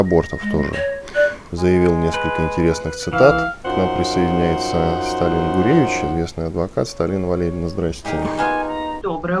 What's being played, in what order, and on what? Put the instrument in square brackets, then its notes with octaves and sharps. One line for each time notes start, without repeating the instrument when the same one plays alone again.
[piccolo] A#6
[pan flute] G#3
C#5
[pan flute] D5 [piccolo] F#6
[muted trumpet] G#3
[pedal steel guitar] B4
[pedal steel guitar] E3 [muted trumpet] F5
[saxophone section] F#2 F3 D#4 C5 F#5
[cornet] C#5
[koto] A#2 G4 G#4 [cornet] D#4
[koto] A#3 B3 F4 [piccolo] G#5
[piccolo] A#5